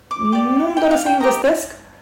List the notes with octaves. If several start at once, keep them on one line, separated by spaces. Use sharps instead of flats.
D6
G4 D5 D6
G5
F5
G5
G4 A#4 D#5 A#5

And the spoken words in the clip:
nu îmi doresc să investesc